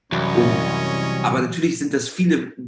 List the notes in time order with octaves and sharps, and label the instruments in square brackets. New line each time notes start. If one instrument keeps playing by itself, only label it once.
[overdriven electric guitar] C2 [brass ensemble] F#2 [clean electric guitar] E3 F#3 [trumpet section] C#4 C#5 D#5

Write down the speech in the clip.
Und aber natürlich sind das viele